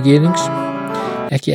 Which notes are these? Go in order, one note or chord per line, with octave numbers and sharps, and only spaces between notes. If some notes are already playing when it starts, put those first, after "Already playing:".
Already playing: C#3 E3 C#4
G3
E3 E4
C#3
C#4
G3
A3 A4
G4
B2 F#4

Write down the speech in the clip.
geðings? Ekki